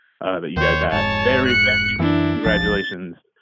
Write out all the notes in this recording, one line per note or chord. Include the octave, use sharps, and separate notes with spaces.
D#2 D#3 C5 C#5
F1 G#2 C#5 A5
F#6 C#7
F#2 E3 D4 E4
F1 B1 F3 A6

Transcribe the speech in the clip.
uh, that you guys had. Very very many congratulations